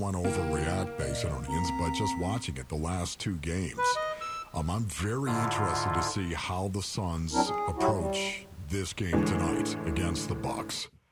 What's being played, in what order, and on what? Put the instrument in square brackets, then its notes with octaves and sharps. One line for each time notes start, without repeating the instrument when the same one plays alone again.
[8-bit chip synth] C#3 E4 G5 [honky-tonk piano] A#3
[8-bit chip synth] A#2 D5 D#5
[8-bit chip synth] C4 B6 [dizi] A#5
[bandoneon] B4
D#5
E6
[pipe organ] G#2 D3 E4 F4
[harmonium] F#3 C4 D4 E4 A#4
G#4
F#3 G3 E4 F#4
G3
[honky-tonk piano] A2 D3 E3 G#3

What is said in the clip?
want to overreact, Basinonians, but just watching it the last two games, um, I'm very interested to see how the Suns approach this game tonight against the Bucks.